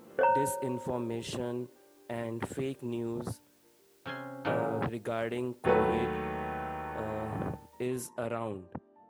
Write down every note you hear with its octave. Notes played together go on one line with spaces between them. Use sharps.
C5 C#5 A#5
C3 C#4 G#5 C6
A2 C#3 E3 F#3 G#3 A#3
D#2 F#3 A3 B4